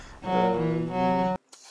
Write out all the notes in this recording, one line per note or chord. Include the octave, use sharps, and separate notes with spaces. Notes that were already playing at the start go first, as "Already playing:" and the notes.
F#3
E3
F#3